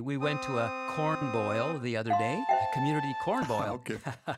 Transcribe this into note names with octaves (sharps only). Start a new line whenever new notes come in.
C4 D#6
F5 A5 C6
C5 E5 G5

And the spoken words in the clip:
We went to a corn boil the other day, a community corn boil,